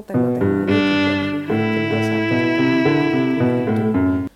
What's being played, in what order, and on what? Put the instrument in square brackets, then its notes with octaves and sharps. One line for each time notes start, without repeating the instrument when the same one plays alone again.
[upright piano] B2
G2
[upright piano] G2 [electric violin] D4
[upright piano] A2 [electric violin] E4
[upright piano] A2
B2
C3
D3
C3
B2
A2
F#2